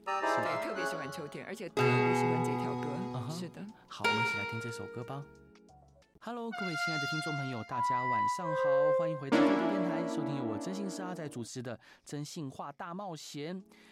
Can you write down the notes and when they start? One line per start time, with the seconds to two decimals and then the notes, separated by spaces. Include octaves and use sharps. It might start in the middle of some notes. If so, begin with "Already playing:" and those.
0.07 G4 D5 A#5 D#6 E6
0.22 D#4 E4 G#4 C5 D5
0.45 E5 F5 C6 E6
0.57 A3
0.76 C#4 G#4 F#6
0.91 C#4
1.77 B2 G#4
4.04 A#4
6.51 F5
7.69 B5
8.42 C5
9.32 A#3 C#4 D4 E4